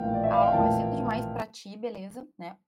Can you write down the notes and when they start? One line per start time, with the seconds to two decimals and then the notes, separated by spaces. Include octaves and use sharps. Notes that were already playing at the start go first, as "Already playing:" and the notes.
Already playing: A#1 A2 E3 A#3 F5 G5
0.14 D5
0.23 E5
0.33 F5
0.43 G5
0.52 A#1 A2 E3 A#3 A5